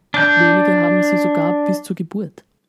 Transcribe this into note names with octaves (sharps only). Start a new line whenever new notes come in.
D4 G6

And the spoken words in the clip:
Wenige haben sie sogar bis zur Geburt.